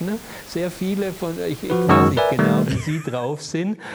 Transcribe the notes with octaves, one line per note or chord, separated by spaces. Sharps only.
F3 F#4 B4
F#2 D#3 G#3 F#4 C#6 E6
A#4 B4 D5 E5 G#5
D#3 G3 A3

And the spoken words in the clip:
Ne? Sehr viele von, ich, ich, weiß nicht genau, wie Sie drauf sind,